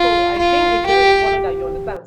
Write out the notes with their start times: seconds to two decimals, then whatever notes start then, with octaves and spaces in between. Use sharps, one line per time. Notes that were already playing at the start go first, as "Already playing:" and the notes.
Already playing: F4
0.38 F4
0.86 G4